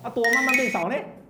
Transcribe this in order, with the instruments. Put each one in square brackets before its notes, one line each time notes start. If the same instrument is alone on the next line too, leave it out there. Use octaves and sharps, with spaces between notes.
[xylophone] A#6
B6
D#7
C#7